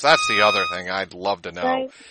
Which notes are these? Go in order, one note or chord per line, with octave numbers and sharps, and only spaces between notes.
D#6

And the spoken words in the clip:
That's the other thing I'd love to know Right.